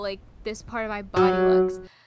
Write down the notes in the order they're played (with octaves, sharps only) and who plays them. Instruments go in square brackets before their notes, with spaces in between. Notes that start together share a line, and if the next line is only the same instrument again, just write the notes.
[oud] F#3